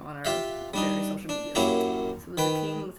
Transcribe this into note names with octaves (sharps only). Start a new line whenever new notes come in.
F4 G4 E5 F5
G3 D4 D#4
D4
F#2 F#3 A#3 E4 G4 A#5
D#3 B4 G5